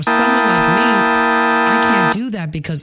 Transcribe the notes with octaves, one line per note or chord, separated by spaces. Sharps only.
A#3 E4 G5 A5 D#6